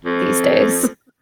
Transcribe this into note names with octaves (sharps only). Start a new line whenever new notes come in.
F2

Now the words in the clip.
these days.